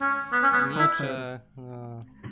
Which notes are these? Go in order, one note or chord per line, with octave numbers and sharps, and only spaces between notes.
C#4
B3
C#4
B3
E4